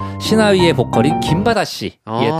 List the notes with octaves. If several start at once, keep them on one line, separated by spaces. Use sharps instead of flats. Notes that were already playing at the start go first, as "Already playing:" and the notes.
Already playing: G2 C6
D#3 F#3
C2 A#5
A#2 F#3 A#3 G5
G5
G1 A#5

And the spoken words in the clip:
신하위의 보컬인 김바다 씨의 아.